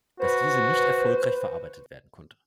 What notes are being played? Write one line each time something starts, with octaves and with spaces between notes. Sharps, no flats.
F#4 B4 C5